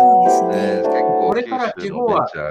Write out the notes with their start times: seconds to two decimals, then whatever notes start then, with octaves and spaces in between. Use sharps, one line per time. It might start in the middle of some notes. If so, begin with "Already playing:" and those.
Already playing: F#3 B3 F#4
0.25 A3 E4 G4 C5
0.84 F#3 A3 D4 A4